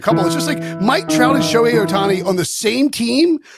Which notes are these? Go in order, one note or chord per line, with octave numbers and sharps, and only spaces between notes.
E3 E4
D#3 D#4
D#3 D#4
E3 E4
D#3 D#4
E3 E4
F3 F4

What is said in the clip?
couple. It's just like Mike Trout and Shohei Ohtani on the same team.